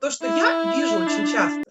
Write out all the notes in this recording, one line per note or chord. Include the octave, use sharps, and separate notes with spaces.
E4
D4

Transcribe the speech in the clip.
то, что я вижу очень часто,